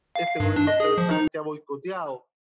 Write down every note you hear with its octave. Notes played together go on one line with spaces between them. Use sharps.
F5
C7
G2
D4
D#5
G#4
F3
D#4